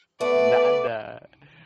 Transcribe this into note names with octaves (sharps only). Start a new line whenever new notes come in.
A3 B3 B4 D5